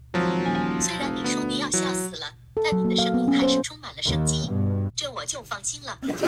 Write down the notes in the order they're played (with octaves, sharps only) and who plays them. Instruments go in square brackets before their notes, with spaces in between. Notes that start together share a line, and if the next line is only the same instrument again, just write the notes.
[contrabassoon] G#1 [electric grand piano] F3 F#3
[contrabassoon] D#1
F1
[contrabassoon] D2 [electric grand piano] B3
[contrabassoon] E3 [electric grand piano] F#3
[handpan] A4
F#3
A#3
F5
B3
C#4
C5
[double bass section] D#2
G2 B2